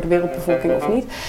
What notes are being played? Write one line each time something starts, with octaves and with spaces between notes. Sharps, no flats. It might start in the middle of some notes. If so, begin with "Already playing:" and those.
F3
C3
C3
C3
D3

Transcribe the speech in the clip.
de wereldbevolking of niet.